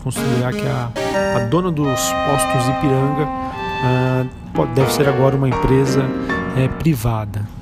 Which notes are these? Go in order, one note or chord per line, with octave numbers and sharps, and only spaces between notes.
C#3 G#3 A#3
G#3
C#4 D#4 G4
G3 A#5
C4 D#5
G4 A5
E3
A#2 G#3 A3 B3 F4 A#4
A#3 F#4 A4 C#5
D#1 D3 A#4 A#5 C#6
F#2 D#3 G3 A#3 C4
F1 F#2 A#3 C#6 A6